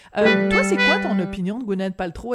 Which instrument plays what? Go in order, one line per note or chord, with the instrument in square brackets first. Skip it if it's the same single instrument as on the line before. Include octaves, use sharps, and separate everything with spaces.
[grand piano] A3
[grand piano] G3 [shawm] B4
[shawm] A4
B4